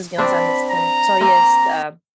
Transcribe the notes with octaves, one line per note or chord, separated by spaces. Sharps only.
C4 D4 B5
A#5
A#3 C4 A#5